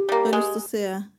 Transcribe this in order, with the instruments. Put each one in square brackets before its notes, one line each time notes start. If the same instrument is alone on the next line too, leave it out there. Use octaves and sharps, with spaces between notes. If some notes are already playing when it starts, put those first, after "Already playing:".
Already playing: [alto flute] G4
[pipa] G3 A#3
G#3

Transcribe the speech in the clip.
har lyst til å se